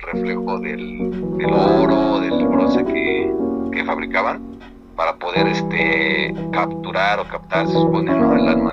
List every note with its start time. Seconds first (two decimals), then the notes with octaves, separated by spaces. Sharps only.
0.13 F#3 A#3
1.00 F#3 A#3
1.11 F#3
1.22 E3
1.32 F#3
1.44 E3 G3
1.55 D4 F#4
1.66 E4 G4
1.76 C#4 E4
1.87 C#4 E4
2.31 B3 D4
2.41 A#3 C#4
2.53 A#3 C#4
2.63 B3 D4
2.74 D4 F#4
2.85 E4 G4
3.07 F#4 A#4
3.18 E4 G4
3.40 A#3 C#4
5.36 E3 G3
5.79 E3
5.93 E3
6.08 F#3
6.23 E3 G3
6.38 E3
6.53 E3
7.54 E3
7.65 F#3
7.75 E3
7.87 E3
7.98 F#3
8.08 C#4 E4
8.19 A#3 C#4
8.30 B3 D4
8.40 C#4 E4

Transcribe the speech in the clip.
reflejo del, del oro, del bronce que, que fabricaban para poder este capturar o captar, se supone, ¿no? El alma